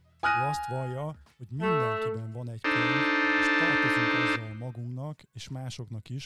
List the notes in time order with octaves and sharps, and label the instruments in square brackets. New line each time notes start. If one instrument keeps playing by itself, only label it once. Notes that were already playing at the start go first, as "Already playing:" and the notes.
[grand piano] G#5 D#6 F6 F#6 A#6 D#7
[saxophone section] A3
[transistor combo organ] D4 D#4 A4 C5